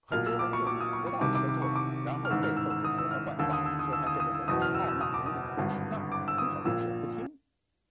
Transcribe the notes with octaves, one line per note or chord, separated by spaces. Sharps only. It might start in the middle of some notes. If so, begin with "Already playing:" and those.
B1 A#2 F6
E6
D6
C#6
D6
D#6
C#6
C#6
C2 C3 D#3 D6
D6
D6
C#6
D6
F6
A1 G#2 D#3 E6
F6
E6
E6
D#6
E6
F6
D#2 D3 E6
D#6
E6
D#6
E6
D#6
D#6
E6
F#1 E2 B2 D#6
F6
E6
E6
D#6
D6
D#6
G#1 G2 D3
D6
E6
D#6
A#1 A#2 E6